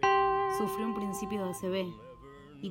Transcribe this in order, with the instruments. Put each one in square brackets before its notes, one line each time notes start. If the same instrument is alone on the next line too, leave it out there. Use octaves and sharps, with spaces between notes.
[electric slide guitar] G4 [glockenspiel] C6